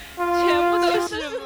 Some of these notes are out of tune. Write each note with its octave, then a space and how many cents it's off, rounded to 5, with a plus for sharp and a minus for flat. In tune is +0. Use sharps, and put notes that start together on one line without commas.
F4 -5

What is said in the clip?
全部都全是是？